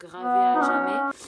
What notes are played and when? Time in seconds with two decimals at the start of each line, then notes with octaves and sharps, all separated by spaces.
0.19 B3
0.55 D#4
0.61 C#4